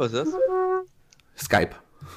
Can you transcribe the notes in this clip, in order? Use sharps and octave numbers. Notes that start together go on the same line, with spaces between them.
D#4
F#4
C5
F#4